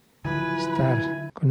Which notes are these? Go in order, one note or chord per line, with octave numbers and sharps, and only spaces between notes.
D3 F3 F#3 E4 B4 G#5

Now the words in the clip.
Estar con